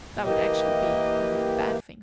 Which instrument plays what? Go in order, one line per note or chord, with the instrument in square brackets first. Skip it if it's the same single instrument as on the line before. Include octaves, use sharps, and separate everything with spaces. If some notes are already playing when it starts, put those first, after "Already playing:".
[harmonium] E3 A#3 G4 [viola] D#5